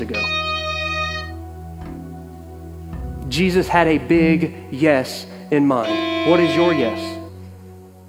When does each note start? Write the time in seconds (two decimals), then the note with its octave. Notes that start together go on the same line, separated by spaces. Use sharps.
0.15 D#5
1.81 C4 D4
2.93 C2
3.92 E2
4.14 F3 D4
5.84 E4 F4